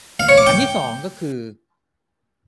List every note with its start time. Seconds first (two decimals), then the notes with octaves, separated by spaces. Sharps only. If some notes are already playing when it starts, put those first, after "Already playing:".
0.20 F5
0.29 C#5
0.38 D6
0.47 G5